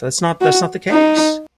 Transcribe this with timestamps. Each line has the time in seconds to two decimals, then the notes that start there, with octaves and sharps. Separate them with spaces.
0.41 F#4
0.90 D#4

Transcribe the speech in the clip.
That's not that's not the case.